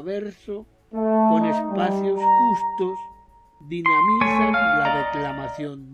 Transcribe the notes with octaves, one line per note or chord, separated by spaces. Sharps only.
A3
D#4
G3
A#5
C6
A3 C#5 G#5
F5 F6
D5 D#5 A#5